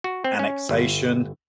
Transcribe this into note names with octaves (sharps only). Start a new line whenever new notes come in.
F#4
C4
C#4
G1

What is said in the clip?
annexation